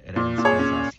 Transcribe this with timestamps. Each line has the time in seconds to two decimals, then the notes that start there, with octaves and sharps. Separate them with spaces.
0.16 A#2
0.38 A#2
0.45 G#4 C#5
0.59 C#4